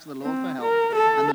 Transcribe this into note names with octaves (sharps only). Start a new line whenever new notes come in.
C4
A#4
A4